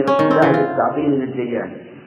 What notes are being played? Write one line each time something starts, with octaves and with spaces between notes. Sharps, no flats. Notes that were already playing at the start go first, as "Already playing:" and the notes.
C#4
D#3
C4
E3
F4